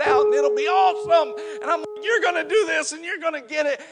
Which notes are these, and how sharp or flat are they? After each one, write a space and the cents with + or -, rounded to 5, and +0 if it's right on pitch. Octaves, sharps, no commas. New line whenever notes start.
G#4 +25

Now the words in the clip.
out and it'll be awesome. And I'm you're going to do this and you're going to get it.